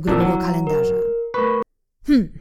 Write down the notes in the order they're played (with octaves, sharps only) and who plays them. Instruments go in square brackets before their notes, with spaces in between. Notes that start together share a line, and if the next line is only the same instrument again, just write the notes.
[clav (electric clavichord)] F2 A#2 D4 [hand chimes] E4 A#5 E6
[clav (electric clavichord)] F#3 [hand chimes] A#5
[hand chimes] A#4
[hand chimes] A3 A#4 C#6 [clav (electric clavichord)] B4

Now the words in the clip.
grubego kalendarza. Hm,